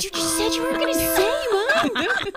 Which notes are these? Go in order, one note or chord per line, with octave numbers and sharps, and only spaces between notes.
E4 C5